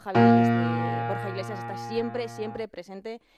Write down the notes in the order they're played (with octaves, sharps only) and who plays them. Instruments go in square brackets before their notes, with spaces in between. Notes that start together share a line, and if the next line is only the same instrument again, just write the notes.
[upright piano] A#2 A#3